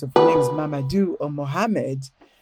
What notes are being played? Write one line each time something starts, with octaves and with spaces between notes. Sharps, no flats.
B4